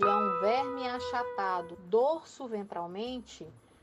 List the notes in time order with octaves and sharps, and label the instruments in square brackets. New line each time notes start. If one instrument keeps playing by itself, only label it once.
[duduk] B4 [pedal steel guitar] D#6 E6